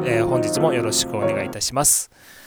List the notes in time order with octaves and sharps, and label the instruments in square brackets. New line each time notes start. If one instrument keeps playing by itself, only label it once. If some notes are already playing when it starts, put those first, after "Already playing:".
Already playing: [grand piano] D#2 D#3 F#3 C4 [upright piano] F#4
[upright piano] F4
D#4
[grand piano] C3 F3 A3 [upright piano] F4
[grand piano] C#2 C3 D#3 A#3 [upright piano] C#5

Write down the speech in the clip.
え本日もよろしくお願いいたします。